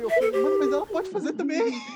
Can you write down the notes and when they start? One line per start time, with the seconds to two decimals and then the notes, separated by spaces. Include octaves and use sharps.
0.09 E5
0.21 A4
0.33 G4